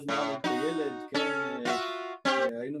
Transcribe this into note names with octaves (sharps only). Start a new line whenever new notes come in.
A2
D#4 F#4
C#4 A4
F4 F#4 E5
C4 G4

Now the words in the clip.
זמן עוד כילד, כן, אה, היינו